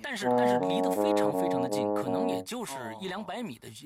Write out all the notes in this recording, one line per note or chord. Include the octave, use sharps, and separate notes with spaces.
B2
F#2
G#2
F#2
G#2
F#2